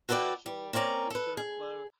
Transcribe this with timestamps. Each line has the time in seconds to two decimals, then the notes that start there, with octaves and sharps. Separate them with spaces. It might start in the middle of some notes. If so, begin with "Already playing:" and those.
0.09 F#4 A4 B4 C5 D5 G5
0.46 G3
0.73 A#3 C4 C#4 D5 A#5
1.10 A4 B4
1.37 G#4